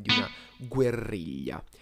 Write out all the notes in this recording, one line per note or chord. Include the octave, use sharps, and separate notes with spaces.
B3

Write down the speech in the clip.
di una guerriglia.